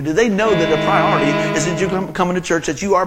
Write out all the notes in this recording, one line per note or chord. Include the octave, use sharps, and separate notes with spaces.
D#3 G#3 E4